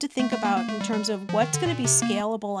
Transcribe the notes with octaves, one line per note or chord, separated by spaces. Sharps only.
A3
A3
A#3
A#3
A3
G3
G3
F3
D#3
D3
A#2
C3
A#3